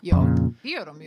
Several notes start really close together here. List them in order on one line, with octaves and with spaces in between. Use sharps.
F2 C#3 A#2